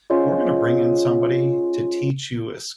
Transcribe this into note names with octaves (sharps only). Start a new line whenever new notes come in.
G#3 C#4 F4 C5